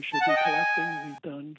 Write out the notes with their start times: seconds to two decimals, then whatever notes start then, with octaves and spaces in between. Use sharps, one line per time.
0.13 A5
0.21 F#5
0.29 D#5
0.36 G5
0.44 G#5